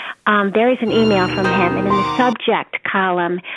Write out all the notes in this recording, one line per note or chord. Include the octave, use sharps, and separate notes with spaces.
D#2 B2 F6
D#3 D#4 C5
F#5 A#5 C6 D6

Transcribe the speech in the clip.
um, there is an email from him, and in the subject column